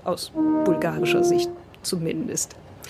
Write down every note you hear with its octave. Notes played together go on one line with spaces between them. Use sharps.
D#2 D#3 D#4
F4